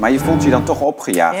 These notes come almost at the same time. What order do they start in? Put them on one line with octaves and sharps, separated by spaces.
D3 E2 G2